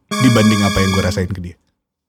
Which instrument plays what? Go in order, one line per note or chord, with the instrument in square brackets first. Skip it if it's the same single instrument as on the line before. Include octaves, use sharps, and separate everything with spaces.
[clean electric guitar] G#3 [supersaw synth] C#6 D6 G#6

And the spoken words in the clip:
dibanding apa yang gue rasain ke dia.